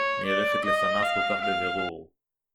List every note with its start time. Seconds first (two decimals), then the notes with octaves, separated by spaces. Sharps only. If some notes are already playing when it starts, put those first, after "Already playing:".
Already playing: C#5
0.26 D5
0.65 D#5
1.03 F5
1.41 F5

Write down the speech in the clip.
נערכת לפניו כל כך בבירור?